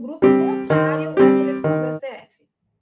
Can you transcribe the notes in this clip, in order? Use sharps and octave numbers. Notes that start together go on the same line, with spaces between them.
G3 C4 G4
D#3
G3 C4 G4
D#3